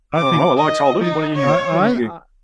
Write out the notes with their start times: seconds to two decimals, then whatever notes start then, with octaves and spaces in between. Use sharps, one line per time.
0.16 D6
0.57 D#5
1.02 D#4
1.35 C#5